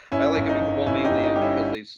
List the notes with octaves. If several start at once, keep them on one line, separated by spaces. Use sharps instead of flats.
G1 C#4 E4
G1
D#4
G1
G1 C#4 E4
D#4 G4
G1
D#4
G3 G4
C#4 E4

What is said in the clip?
I like it well mainly because they.